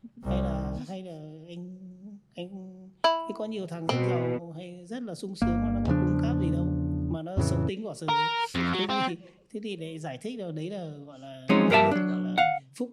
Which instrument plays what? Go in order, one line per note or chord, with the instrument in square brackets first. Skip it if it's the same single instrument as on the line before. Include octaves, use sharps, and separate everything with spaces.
[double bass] C2
[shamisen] E4
[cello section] B2 [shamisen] C4
[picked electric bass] G1 A#3
E2 C#3 F3 D4
F2 A2 C#3 E3
[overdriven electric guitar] A#4
F2
F#3
C4
[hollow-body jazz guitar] F3 F#3 G#3 C4 C#4 D#4
G2 A#3 A#4 D5 E5 A5
F#3 D4
F5 F#5